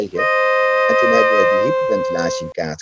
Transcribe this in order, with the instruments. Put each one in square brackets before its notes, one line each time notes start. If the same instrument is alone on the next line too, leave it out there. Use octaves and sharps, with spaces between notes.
[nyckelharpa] C5 [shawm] D#5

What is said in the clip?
hijgen. En toen hebben we die hyperventilatie in kaart